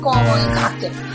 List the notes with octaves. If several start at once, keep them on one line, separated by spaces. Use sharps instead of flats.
A#2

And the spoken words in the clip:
como en jaque.